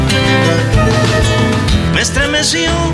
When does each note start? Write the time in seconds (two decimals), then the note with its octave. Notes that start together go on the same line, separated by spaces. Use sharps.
0.11 G2
0.22 A2
1.44 G2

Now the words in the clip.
Me estremeció